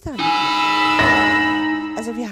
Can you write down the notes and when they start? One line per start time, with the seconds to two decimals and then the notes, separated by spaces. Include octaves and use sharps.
0.19 D#4 G#5 B5 E6
0.99 A#6